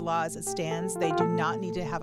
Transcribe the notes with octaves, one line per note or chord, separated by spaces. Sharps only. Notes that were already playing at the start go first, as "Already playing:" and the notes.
Already playing: A#2 A3 G4
G4
A4
F4
G4
F4
A#2 A3 A4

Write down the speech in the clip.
laws, it stands they do not need to have